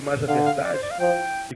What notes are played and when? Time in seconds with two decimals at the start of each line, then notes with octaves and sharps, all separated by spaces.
0.28 D3 F5
0.46 F5
0.64 D5
0.74 C5
0.83 D5
0.91 F5
1.00 F3 G5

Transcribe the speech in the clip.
mais a verdade. E